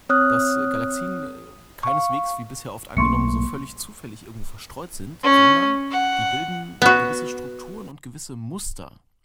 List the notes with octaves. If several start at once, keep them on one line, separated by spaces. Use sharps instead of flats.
C4 C#5 D#6 F6 F#6
F5 C#6
B1 A3 A#3 C6 C#6 C#7
C#4
F#5
B3 F#4